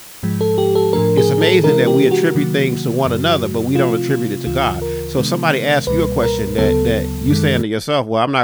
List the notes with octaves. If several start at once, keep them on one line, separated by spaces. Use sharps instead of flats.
G#2 F3 G#3
A4
G4
A4
A2 F3 A3 D4 A#4
G#4
A4
C3 E3 G#3 C#4 E4 A#4
G4
F#4
C3 D#3 F#3 A#3
F#2 C#3 F#3
C3 F3 A3 C4 E4 F4
F4
D2 C#3 E3 F4
A#4
C3 D#3 G#3 B3 D#4
C#2 B2 G3 A#3 B4
A#4
D2 C#3 F#3 B3 A4
F#2 D#3 G#3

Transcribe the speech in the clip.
It's amazing that we attribute things to one another, but we don't attribute it to God. So somebody asks you a question that that you saying to yourself, "Well, I'm not